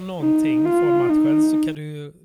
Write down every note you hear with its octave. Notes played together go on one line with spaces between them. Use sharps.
D#4
F4
D#4